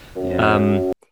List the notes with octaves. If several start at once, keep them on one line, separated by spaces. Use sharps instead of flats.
F#2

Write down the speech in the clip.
Ja. Ähm,